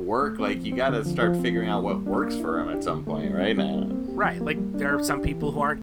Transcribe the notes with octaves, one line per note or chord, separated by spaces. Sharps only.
A3
C4
F3
C4
D3
F3
F3
C4
F3
A#3
G3
D4
A#3
E4
D4
G4
D3
A3
G3
C4
G3
A#3
C4
G4
F3
A#3
G3
D4
D4
G4
E3
A#3
A3